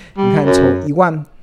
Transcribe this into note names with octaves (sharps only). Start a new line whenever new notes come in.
G3
F#2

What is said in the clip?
你看从一万。